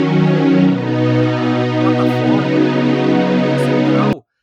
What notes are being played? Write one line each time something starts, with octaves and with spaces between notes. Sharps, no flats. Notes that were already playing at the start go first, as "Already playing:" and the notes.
Already playing: D#3 F#3 C#4
B2 B3 D#4
C#3 F#3 B3 D#4
C#3 G#3 B3 D#4